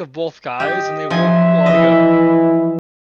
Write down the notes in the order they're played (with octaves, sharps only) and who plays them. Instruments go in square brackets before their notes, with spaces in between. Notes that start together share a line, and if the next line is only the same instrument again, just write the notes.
[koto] G4 [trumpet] D#5
[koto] F3 F#3 G#5 [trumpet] E5
[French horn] E3 [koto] D#5